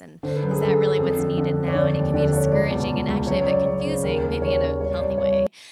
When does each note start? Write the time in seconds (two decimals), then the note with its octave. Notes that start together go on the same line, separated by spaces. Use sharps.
0.23 D3 C5
0.36 B4
0.43 F#2
0.51 G#4
0.61 F#2 A4
0.80 F#2
0.99 F2 A4
1.18 D3
1.38 D3
1.56 F2
1.68 C#5
1.75 D3 D5
1.94 D#2
2.13 D3 D5
2.27 D5
2.32 D3 C#5
2.52 C#2 D5
2.70 B2
2.89 C#2
3.08 C#2
3.27 F#2 C#5
3.46 C#3 D5
3.65 F#2 C#5
3.84 C#3 C5
4.03 D#2 A#4
4.23 D#2 A#4
4.42 D#2 C#5
4.61 C#3 C#5
4.80 C2 C#5
4.98 C2 D5
5.18 C2 C#5